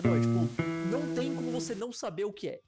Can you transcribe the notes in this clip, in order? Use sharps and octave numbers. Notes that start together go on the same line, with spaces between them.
A#2
E3